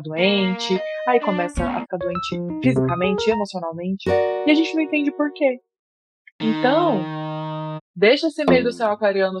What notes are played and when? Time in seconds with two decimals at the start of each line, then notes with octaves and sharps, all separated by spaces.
0.18 A#3
0.76 D#5
1.22 D4
1.57 A3 B3 C#4
1.69 C2
2.01 C#5
2.15 E6
2.32 F3
2.50 D#4
2.64 C3
2.76 C3
2.89 D#6
3.04 G#4
3.18 A#4
3.31 A#5
4.06 F#4 A#4 D5 F#5
6.41 D#3
8.48 F2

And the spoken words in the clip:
doente, aí começa a ficar doente fisicamente, emocionalmente, e a gente não entende por quê. Então, deixa esse meio do céu aquariano